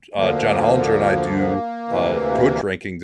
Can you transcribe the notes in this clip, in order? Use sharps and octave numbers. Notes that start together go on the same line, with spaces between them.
D2 D3 F3 A#3
D2 C3 E3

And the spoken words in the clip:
I, uh, John Hollinger and I do uh, coach rankings